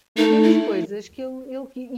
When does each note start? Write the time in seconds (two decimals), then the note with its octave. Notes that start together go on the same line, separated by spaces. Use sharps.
0.17 A3 D#4
0.44 E4